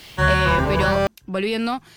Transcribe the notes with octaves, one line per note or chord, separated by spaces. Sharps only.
D2 F#3
E1 E3
C3
D3
E1 E3
F#3
G3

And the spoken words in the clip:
Eh, pero volviendo,